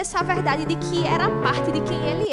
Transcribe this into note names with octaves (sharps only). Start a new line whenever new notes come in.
D3
D3
D3
D3
F3
C#3
A3
A3
B2
C#4
G#3
B2
E3